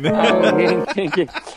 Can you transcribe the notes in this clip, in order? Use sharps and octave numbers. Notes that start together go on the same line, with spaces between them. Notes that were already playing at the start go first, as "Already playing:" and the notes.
A3 D#5
D5
F#3 C#5
C5
F#3 A#4